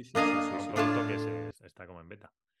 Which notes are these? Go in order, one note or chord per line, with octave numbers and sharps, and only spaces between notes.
A#3 D4 D#5 F5 G#5
A2 D4 F4 C#5 A5